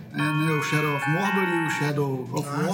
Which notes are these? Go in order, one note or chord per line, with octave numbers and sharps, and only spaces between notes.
A#5 C#6 F6 A6 D#7 G7
F#6 C7 C#7 D#7
G#6 C#7 E7 G7
G#5 A#5 F#6 G6 A6
A5 A#5 F6 A#6 E7 F#7
G#5